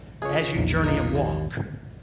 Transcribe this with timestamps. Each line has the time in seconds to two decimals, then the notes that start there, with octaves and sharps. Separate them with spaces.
0.22 C#2 G#4 C#5
0.56 A#1 E2 G#2
0.84 C#2 D#4 A#4
1.16 D#2